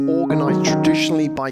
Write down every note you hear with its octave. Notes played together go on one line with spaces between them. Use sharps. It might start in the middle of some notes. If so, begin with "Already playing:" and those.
Already playing: C#3
D#3
F#3
D#3
D#4